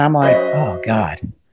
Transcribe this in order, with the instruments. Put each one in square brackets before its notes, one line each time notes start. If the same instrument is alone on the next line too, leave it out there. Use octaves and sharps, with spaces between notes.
[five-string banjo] F#4 C5 C#5 D#5 E5